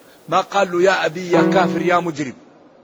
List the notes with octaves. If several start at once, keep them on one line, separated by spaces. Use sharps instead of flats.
E3 F#3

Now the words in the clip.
ما قال له يا أبي يا كافر يا مجرم.